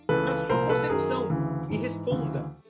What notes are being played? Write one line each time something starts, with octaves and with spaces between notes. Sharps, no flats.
C#2 C#3 E3 A4 B4
C2 A#2 F3 A#4 C5
A4 B4
F#2 D#3 F#3 G#4 A#4
D2 C#3 E3
G#2 E3
D2 C#3 E3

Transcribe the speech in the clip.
na sua concepção. Me responda,